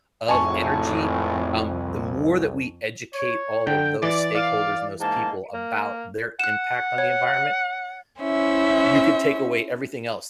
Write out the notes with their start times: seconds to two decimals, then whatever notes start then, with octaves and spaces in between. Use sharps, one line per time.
0.29 G#1 F2 A2 G#5 A5 C#6
1.67 C2
3.14 C#5
3.67 D3 G5
4.03 E3 D5
4.35 D5 F5
5.01 G#2 A#3 A5
5.54 A#3
6.40 F#5 F#6 E7
6.98 C#5
8.21 C#4 E4 C5 E5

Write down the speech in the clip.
of energy. Um, the more that we educate all of those stakeholders and those people about their impact on the environment, you could take away everything else.